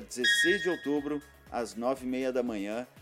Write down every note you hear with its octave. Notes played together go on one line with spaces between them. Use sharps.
G#6 A#6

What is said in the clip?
16 de outubro, às 9h30 da manhã,